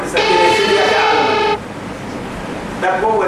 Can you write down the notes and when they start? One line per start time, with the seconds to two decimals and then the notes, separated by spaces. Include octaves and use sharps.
0.18 G#4 A4